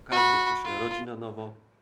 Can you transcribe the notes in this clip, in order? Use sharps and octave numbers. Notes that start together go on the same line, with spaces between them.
F#4 B5
F4